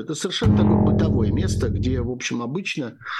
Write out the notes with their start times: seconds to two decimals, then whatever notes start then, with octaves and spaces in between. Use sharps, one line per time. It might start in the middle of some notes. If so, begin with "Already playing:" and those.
0.43 F1 G#2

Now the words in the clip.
Это совершенно такое бытовое место, где, в общем, обычно